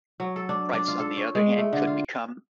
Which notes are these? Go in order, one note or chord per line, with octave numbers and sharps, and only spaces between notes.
F#3
A4
D4
D4
F4
A4
C#5
G#3
A3
D3
F4